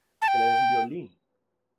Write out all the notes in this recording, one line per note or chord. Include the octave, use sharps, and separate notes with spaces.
A5
G5